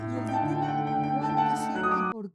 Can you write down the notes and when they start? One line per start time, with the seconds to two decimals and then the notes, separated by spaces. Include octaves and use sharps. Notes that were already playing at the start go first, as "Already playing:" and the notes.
Already playing: A2
0.16 D#4
0.29 G5
0.33 F#5 A5
0.42 D3
0.51 G5
0.62 F#5
0.68 A3 G5
0.87 G5
0.95 D3
1.04 G5
1.21 A3 A5
1.29 G5
1.37 F#5 A5
1.49 D#4
1.75 F#3 F#6
1.83 D#6
1.91 D6